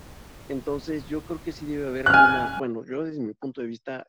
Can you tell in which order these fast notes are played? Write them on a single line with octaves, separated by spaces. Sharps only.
F#6 F6 G#5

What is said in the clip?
Entonces, yo creo que sí debe haber alguna, bueno, yo desde mi punto de vista